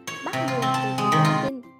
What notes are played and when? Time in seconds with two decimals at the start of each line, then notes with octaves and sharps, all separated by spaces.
0.07 C#5
0.33 C3
0.48 F4
0.62 C4
0.74 A5
0.98 G#3
1.12 D#3
1.25 F4